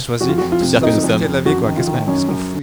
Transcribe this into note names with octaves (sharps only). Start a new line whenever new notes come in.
F2 F#4
F4
F#4
F2
F4
C3
F3 D#4
F2
F2
F#2 F#4
D#3
F4
D#3
F#2 C#4
F#2